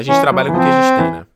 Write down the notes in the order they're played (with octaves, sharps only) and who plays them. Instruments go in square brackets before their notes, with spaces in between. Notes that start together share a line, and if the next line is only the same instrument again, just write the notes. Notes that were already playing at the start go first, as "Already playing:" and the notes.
[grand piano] E3 [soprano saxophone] C#4
[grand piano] F#3
E3
[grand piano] F3 [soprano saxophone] C4
[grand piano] E3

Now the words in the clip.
A gente trabalha com o que a gente tem, né?